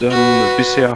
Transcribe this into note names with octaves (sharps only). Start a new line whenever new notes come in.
F#4 B4